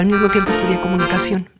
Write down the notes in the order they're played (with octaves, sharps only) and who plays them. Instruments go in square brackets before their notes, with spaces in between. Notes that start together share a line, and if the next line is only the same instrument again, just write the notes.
[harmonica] G3
G3
[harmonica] D3 F3 [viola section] A3 D#4 A#4
[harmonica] G3 [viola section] A#3 F4 C5
[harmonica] F3
G3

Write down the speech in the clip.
al mismo tiempo estudié comunicación.